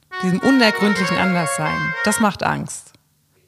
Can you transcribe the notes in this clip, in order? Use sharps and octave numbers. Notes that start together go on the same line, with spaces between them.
F#4
A#4
A#4
F#4
A4
A#4
C5
C#5
F5
C#5
C5
A#4